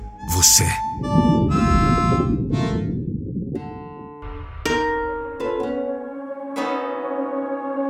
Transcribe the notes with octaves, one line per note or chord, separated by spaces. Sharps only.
A5
D5 A5
F4 G4 E6
A3 F4 A#4
D3
C4 D#4 A#4
F4 A4 B4
B3 C#4
B3 C#4 D#4 F#4 B4 E5